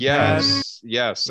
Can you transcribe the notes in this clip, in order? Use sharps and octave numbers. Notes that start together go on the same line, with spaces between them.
G#2 C#4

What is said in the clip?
yes, yes.